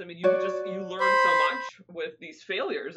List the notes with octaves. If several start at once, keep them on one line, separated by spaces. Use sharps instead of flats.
F#4 C#5 D5
C5 B5